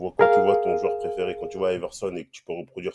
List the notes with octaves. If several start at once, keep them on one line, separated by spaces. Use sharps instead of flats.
G#4 A#4 F5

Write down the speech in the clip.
quand tu vois ton joueur préféré, quand tu vois Everson et que tu peux reproduire